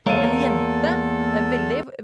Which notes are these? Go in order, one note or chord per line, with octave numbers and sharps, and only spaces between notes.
E2 G#3 A#3 A4 A#4 C#5 F5 D#7